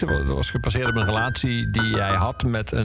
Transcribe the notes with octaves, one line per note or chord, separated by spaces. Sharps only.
G6
F#6
F#6
G6
F#6
E6
D#6